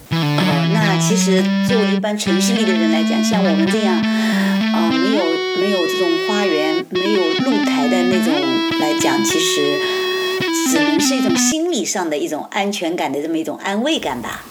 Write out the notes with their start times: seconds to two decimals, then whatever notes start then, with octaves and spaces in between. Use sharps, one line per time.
0.12 E3
0.22 D3
0.40 F#3
0.52 E3
0.81 E3
1.10 F#3
1.39 G3
1.69 G3
2.27 G3
2.56 A3
3.33 F#3
3.44 G3
3.67 G3
3.74 A3
4.03 A3
4.32 G3
4.61 A3
4.91 C4
5.20 F#4
6.96 F#4
7.05 E4
7.15 F#4
7.40 C4
7.52 D4
7.64 C4
7.83 B3
8.12 A3
8.34 F#4
8.43 E4
8.71 E4
9.00 E4
9.30 F#4
10.41 F#4
10.47 E4
10.66 C4
10.76 D4
10.99 D4
11.05 C4
11.29 C4
11.35 B3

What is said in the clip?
哦，那其实作为一般城市里的人来讲，像我们这样，啊、没有没有这种花园、没有露台的那种来讲，其实只能是一种心理上的一种安全感的这么一种安慰感吧。